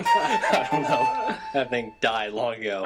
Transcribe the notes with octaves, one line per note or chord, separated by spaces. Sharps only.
A#5
A5
G5
A5
A5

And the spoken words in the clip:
I don't know. That thing died long ago.